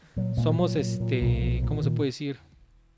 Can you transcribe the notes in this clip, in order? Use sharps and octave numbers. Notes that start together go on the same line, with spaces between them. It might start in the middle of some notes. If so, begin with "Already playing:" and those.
A#2 F#3
A#2 G#3
F3
A#2 F#3
A#2
A#2
B1
A#2 F3
A#2
D#3
A#2